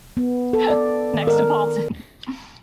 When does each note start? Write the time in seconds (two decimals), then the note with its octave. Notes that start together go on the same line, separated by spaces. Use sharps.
0.17 B3
0.53 A4
0.70 D5
1.14 D#3
1.27 A#4